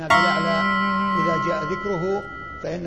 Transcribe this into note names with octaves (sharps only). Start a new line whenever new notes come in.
G3 F5 A#5 C6 C#6 E6 F6 B6